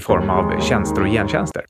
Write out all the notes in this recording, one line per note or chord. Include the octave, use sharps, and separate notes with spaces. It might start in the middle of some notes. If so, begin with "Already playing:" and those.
D#2
G#3
D#2
D#3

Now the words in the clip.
form av tjänster och gentjänster.